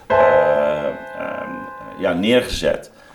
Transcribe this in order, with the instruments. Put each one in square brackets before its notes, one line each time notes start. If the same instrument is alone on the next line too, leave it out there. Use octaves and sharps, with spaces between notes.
[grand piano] B4 C5 E5 G#5 A5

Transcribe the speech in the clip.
eh, ehm, ja, neergezet.